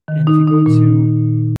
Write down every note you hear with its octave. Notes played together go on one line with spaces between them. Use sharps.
D#3
D#4
D#4
A#2